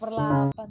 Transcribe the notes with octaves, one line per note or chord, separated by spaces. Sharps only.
D3
C#3